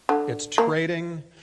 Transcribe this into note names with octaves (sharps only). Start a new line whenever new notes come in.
D3
A#3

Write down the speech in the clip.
It's trading